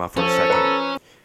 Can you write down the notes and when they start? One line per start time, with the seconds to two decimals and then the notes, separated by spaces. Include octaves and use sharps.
0.17 F3 C#4 A4
0.50 B4 A#5 E6